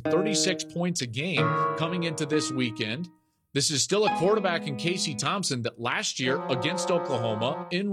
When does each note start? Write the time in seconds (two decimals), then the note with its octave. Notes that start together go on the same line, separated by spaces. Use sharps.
0.05 D#3
1.37 A2 D3 D#3 E4 A#4 C#5
2.33 D#4
4.07 G#3 B3 G#5
6.23 F3 F#3